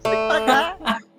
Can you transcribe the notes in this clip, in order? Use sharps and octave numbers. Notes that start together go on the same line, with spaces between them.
A3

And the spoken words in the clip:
Você tem que pagar.